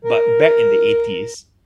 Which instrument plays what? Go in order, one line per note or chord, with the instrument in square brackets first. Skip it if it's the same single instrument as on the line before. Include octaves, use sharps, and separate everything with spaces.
[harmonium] A#4